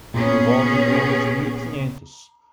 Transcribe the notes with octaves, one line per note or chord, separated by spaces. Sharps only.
A#2 B3 C#4 G#4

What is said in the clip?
por volta do ano de 1500,